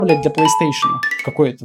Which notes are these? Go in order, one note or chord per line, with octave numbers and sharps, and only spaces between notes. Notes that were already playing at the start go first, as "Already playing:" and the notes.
Already playing: A4 F5
G#5
A5
B5
D6
A6
B6
C#7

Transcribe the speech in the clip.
блядь, для PlayStation в какое-то